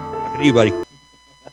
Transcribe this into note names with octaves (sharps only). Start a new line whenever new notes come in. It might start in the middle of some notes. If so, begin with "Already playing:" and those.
Already playing: F2 D3 A3 A4
A4
F4
E4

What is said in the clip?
Talking to you, buddy.